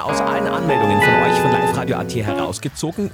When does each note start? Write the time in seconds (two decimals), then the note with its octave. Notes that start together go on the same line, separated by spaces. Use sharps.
0.09 C#3 G#3 A#3
0.69 G#4 A5
1.02 F2 B2 B4 B5
2.28 C#4 F4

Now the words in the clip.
aus allen Anmeldungen von euch von Live Radio AT herausgezogen.